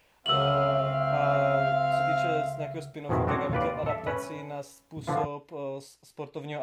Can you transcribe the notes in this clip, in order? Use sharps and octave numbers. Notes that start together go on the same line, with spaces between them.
C#2 F#2 D3 C4 E5 F5 E6 F#7
F2 B2 D#3 G#3 E4
C4 D4 F#4 A#4 C5 C#5
D#2 F4 B4 D5
A4 E5
C#4 B4
D3 F3 B3 F4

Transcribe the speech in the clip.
Uh, a co se týče z nějakého spin-offu, tak já bych chtěl adaptaci na způsob uh, sportovního